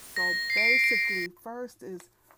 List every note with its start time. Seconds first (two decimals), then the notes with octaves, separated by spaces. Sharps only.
0.16 A#6
0.50 C7
0.57 D7
0.65 C7
0.84 D7